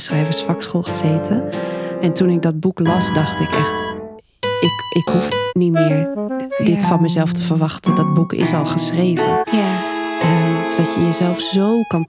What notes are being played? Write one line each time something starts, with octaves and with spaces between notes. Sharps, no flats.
G#3 C#4 A4 A#4 C#5 E5
F#2
G2 D3 F3 G3 F4 C5
C#3 E3 F3 G3 A#3 C4
F1 B1 G#2 B5 G#6
A3
B4
B5
D2
B4
E4
C#4
G#3
C4
C#5
F3 A5
F#3 A#3 C4 C#6
B2 D#3 E3
A3 F#4
A3 E4 G#4
C4 A4 B4
G#5